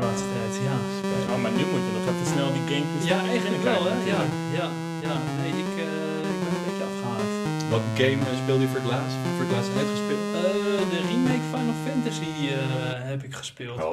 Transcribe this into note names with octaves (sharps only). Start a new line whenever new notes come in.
G3
G3
G3
F#3
F3
D#3
E3
F#3
E3
D#3
E3
E3
D#3
C#3
C#3
F#3
G3
G3
F#3
F3
F#3
F3
G3
G#3
D#3
A2
C3
F3
G3
G#3
F#3
F3
D3
D#3
D#3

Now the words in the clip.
laatste tijd. Ja, Oh, maar nu moet je nog even snel die gamepjes ja eigenlijk wel, hè? Ja, ja, ja. Nee, ik, eh, ik ben een beetje afgehaakt. Welke game speelde je voor het laatst? Voor het laatst uitgespeeld? Eh, de remake Final Fantasy eh, heb ik gespeeld Oh.